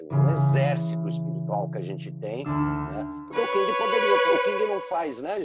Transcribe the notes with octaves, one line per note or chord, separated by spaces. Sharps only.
C#3 E3
D2 D4 E6
B4 C#5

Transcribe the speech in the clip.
um exército espiritual que a gente tem, né? Porque o King poderia, o King não faz, né,